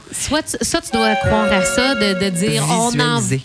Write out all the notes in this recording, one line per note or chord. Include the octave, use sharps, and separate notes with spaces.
C#5 G5
F#3 A#3 F6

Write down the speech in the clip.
Soit tu- ça, tu dois croire à ça, de, de dire Visualiser.